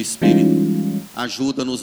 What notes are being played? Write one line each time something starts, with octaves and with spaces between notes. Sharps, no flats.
E3 G3 G#3 C#4 D#4 F4